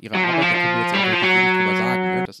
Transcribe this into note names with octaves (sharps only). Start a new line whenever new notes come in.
F#3
F3
E3
F3
F3
G3
F#3
F3
F#3